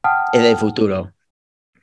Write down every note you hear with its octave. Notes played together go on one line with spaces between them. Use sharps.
F#5 G5 A5 D#6 F6